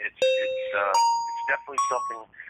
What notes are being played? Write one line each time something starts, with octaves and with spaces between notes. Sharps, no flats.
C5
A#5
C#6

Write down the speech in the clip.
It's it's uh, it's definitely something